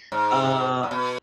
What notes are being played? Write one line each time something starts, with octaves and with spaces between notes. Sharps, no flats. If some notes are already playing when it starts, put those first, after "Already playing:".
G#2
A#2
B2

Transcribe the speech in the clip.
uh,